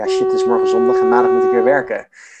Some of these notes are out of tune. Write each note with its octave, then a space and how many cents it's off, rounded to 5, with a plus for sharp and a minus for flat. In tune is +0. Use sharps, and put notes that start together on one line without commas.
F#4 +30